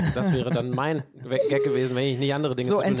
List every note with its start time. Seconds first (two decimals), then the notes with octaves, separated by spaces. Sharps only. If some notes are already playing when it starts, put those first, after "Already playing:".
1.37 C#5
1.43 A4
1.48 D4
1.54 G#4